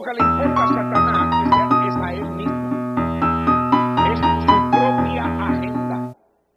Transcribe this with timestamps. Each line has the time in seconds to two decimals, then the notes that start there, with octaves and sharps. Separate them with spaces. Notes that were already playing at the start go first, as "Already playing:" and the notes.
0.19 E2 E6
0.45 B2
0.56 C#6
0.70 B2
0.95 E2 D#6
1.14 D#6
1.20 E2
1.32 A#5
1.45 B2
1.52 B5
1.70 B2 D#6
1.95 E2
2.21 E2
2.46 B2
2.71 B2
2.97 E2
3.22 E2 E6
3.47 B2 D#6
3.72 B2 B5
3.97 E2 A#5
4.23 E2 A#5
4.48 B2 B5
4.73 B2 G#5
4.98 E2
5.24 E2
5.49 B2
5.74 B2